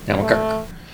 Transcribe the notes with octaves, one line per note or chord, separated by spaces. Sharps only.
A3